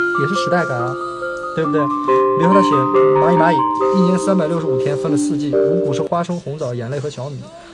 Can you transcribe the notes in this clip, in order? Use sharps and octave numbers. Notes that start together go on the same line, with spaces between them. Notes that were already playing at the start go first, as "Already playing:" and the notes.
Already playing: F4 F6
D6
C5 D6
F6
F4 D#6
D#6
C5 F6
D#6
D4 D6
C6
D6
G4 C5 C6
A#5
D4 C6
D#6
G4 C5 D6
A#5
D#4 A#5
A#5
C6
G4 C5 D#6
D#6
D#4
G4 C5
D4
G4 A#4 D5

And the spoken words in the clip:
也是时代感啊，对不对？比如说他写蚂蚁蚂蚁，一年三百六十五天分了四季，五谷是花生、红枣、眼泪和小米。